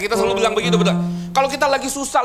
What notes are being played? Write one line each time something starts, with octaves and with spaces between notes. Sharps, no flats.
G3
F3